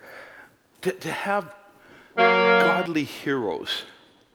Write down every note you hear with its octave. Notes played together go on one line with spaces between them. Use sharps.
F#3 A#3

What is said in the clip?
to, to have godly heroes,